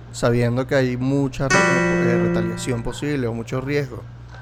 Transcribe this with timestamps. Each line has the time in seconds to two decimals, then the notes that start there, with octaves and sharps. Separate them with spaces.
1.51 F3 G3 F#4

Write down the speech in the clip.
Sabiendo que hay mucha eh, eh, retaliación posible o mucho riesgo.